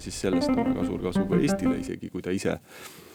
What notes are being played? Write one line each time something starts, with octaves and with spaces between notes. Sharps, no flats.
C4
D4
C4
A#3
C4
C4
G3
F3
G3
C4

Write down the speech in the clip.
siis sellest on väga suur kasu ka Eestile, isegi kui ta ise